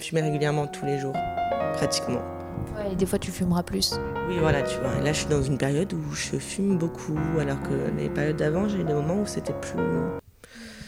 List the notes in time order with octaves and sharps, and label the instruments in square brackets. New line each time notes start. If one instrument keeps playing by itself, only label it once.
[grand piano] F#3 F5
F#5
F#3
F#5
F2 F5
F5
C#5
D#3 D#5
C#5
F2
D#3
F2
F2
C#2 A#4
A#4
F#3 B4
D#5
C#2 C#5
C#2
C#2
C#2
B2
C#2
F3
F3
F#1 C#5
F5
F#1
D#5
F#1 C#5
A#4
F#1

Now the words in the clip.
fumer régulièrement tous les jours, mm. pratiquement. Ouais, et des fois tu fumeras plus. Oui, voilà, tu vois. Et là, je suis dans une période où je fume beaucoup, alors que les périodes d'avant, j'ai eu des moments où c'était plus